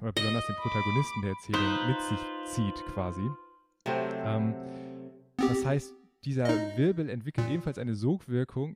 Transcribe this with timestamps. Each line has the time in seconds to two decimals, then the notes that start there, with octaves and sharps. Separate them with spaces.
0.17 D#5
0.61 B5 D6
1.54 D#4 F4 B4 C5
3.86 C3 F#3 A3 C4
5.39 B3 C4 G4
6.45 D#4 D#5
7.38 A#2